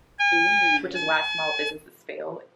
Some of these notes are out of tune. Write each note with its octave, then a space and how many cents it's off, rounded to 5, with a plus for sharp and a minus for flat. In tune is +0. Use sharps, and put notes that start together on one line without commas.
G#5 -40
G#5 +45